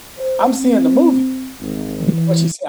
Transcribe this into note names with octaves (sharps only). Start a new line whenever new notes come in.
C5
C4
G#1
E3